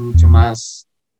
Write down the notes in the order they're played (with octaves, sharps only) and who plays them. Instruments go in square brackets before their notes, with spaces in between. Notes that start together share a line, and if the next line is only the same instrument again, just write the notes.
[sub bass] E2